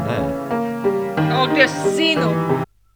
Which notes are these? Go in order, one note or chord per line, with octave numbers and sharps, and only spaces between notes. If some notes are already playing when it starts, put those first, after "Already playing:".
Already playing: C#3 E3 A3
C#4
A#3
G3
D#3
D#4
G3
E3
C3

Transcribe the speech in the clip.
nē. Oh, Dievs, zinu!